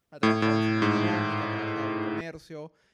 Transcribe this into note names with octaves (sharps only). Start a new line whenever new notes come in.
A2
A2
G#2